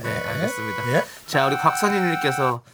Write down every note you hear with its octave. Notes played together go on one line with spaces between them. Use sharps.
B4 B5 C#6
F#5 G5 E6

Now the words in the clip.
네, 예. 알겠습니다. 예. 자, 우리 곽선희님께서